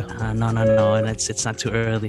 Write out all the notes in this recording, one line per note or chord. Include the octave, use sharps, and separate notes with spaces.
C#5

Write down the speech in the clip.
Uh, no, no, no, and it's it's not too early.